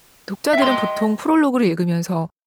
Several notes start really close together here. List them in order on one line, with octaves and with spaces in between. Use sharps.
E5 G5 C6 D#5